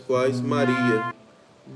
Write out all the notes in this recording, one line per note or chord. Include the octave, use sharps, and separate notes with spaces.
B2
F4